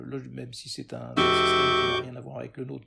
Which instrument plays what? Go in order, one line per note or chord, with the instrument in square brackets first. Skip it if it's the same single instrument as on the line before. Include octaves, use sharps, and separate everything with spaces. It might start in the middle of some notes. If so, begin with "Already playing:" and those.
[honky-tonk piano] F1 [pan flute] F#4 [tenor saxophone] E5 [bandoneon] C#6 D6 G6